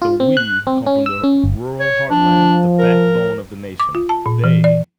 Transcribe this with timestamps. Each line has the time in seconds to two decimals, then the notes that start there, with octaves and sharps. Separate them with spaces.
0.02 F4
0.20 C4
0.37 F#6
0.67 C4
0.86 C#4
1.06 E6
1.24 C#4
1.44 G1
1.80 C#5
2.10 F3 D4
2.79 A#4
3.80 D6
3.95 F4
4.09 A5
4.26 A#2
4.44 E3
4.64 D5